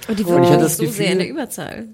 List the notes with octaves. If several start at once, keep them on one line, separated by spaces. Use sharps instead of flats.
F3